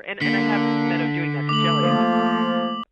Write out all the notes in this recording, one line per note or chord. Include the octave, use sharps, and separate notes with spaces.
D3 A#3 B6
A3 D6 F#7
F3 A#3